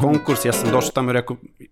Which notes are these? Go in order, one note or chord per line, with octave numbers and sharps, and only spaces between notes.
B4
F#4 C#5 E5 F5
G3 A3 B3 C4
F#2 D#3 G3 C#5 F#5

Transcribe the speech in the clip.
konkurs, ja sam došao tamo i rekao,